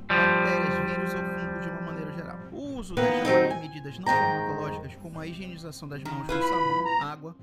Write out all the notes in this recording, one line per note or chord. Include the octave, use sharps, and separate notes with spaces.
F3 G3
D#3 E3 A#3 B3 B4
F#3 A3 C4 D#4
G#5
G#2 D#3 G5 A#5
D#3
E4 F4 B4
B5
A#5